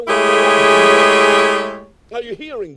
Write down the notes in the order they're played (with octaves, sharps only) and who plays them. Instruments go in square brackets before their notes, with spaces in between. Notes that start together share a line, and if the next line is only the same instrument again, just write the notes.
[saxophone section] G#3 A3 E4 G4 G#4 C#5